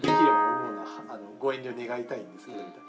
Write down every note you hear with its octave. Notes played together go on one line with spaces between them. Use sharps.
D#4 G#4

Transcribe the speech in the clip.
できれば飲み物はあのご遠慮願いたいんですけど」みたい